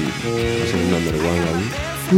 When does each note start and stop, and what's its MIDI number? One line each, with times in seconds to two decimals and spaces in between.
0.23 0.70 46
0.73 0.95 59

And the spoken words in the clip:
va a ser un number one ahí.